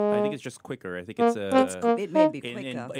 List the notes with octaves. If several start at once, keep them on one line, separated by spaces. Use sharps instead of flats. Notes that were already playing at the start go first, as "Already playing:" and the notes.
Already playing: G#3
A#3
C4
A#3
D#4